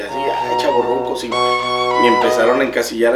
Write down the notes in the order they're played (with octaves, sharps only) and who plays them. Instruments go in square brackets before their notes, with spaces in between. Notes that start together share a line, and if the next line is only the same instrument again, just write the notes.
[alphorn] C#3 [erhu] A#5
[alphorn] B2
B2
[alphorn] B2 [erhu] C#6
[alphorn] B2 [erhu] C#6
[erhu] B5
D#5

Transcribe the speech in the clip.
así, ay, chavorrucos. Y, y empezaron a encasillar